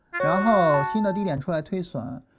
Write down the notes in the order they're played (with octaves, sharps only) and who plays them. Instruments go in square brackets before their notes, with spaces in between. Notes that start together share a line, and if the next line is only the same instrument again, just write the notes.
[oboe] F4
[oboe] F#4 [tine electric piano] C#5
[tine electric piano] F5
A5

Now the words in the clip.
然后新的低点出来推损，